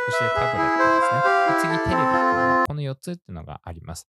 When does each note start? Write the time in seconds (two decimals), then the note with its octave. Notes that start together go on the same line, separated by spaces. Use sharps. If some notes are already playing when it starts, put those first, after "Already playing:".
Already playing: B4
0.13 E5
0.35 G#4
0.58 E4
0.79 C5
1.02 F5
1.25 G4
1.47 E4
1.69 A4
1.91 C4
2.13 F4
2.35 C4